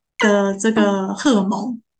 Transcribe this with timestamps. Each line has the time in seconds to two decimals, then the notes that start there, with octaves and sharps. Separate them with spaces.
0.20 A#4 A#5 B6
0.77 A3 D#4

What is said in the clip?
的这个荷尔蒙，